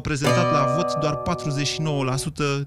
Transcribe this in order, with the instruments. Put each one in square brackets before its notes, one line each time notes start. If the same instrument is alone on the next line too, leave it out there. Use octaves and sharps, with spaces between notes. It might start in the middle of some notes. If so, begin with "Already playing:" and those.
[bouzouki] B2 D5 D#5